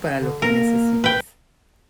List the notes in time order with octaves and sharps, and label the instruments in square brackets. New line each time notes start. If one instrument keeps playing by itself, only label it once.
[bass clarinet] D3
[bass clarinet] A#3 [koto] A#4
[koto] B4 G5